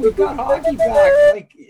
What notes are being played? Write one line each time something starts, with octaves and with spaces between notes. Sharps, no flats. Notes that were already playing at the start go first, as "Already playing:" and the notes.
A4
G4
C#5
E5
E5
D5
C#5
D5